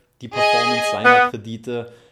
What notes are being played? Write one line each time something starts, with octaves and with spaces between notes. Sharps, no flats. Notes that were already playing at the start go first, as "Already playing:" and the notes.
G#4 D#5 G#5
B3